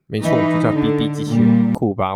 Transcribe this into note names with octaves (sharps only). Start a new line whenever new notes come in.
E3 D#4
D3
A#2 G3